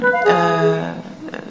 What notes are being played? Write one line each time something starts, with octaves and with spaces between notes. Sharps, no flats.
B4
F5
G#4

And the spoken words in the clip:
euh,